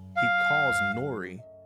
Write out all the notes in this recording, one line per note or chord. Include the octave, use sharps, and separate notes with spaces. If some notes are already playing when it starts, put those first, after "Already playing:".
F5